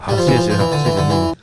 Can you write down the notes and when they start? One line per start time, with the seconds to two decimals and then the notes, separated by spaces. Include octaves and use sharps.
0.09 G3
0.18 F3
0.27 E3
0.36 F3
0.50 F3
0.59 E3
0.72 D3
0.85 E3
0.97 D3
1.10 E3